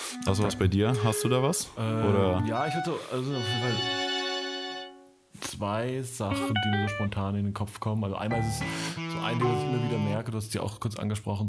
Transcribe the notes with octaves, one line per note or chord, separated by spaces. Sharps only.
B3
G#4
D4
F#5
C#4 F#4 F#5 F#6 A6
C#4
F#5
G4
D5
D1 G5 B6
E3 C#4 B6
E3
D3 F#4 F#5 C6